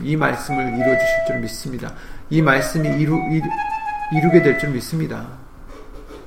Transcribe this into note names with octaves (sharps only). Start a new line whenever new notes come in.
G#5
F#5
F#5
E5
C5
C#5
D#5
D#5
E5
F#5
G#5
A5
G#5
A5
G#5
G#5
F#5
E5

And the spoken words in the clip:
이 말씀을 이루어 주실 줄 믿습니다. 이 말씀이 이루, 이루게 될줄 믿습니다.